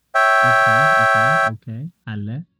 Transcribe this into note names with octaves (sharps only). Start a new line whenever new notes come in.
C#5 E5 G5